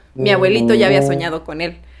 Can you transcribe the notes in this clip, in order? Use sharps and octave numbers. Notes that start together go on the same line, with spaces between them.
C3
A#2
C#3